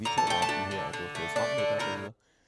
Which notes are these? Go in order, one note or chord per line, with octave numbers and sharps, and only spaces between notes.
D3 A#5
A5
A3 G5
A5
D4
D3
D3
A3
D4
D3
A2 A#4